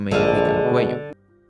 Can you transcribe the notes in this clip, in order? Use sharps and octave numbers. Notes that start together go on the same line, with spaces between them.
A#1 D3 G#3 F5
B2